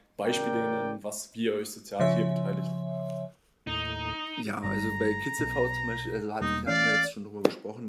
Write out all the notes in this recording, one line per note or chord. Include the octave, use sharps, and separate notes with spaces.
A1 C#3 A#4 D5 G5
C#3 F3 C#5 E5
D#2 A2 D#4
G1 G3 A#5
B1 B2
E1 G3 A#3 D#4
E3 A3 C#4 D5 F5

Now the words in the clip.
Beispiele nennen, was wir euch sozial hier beteiligt? Ja, also bei TV zum Beispiel, also hatte ich, hatten wir jetzt schon drüber gesprochen,